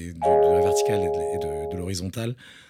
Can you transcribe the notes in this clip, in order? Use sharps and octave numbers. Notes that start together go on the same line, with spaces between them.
G#4 C#5 D#5 F5 G#5